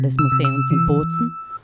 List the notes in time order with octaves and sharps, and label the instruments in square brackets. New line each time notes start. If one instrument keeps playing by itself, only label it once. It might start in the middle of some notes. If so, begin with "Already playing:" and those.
Already playing: [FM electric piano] C3
E6
C3
E6
E3